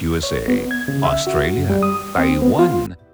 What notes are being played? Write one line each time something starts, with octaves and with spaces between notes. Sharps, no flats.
C#5
B3
G#6
C#3
E5
F#4
F#2
G3
D#6
C4
B3
F4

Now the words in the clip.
USA, Australia, Taiwan,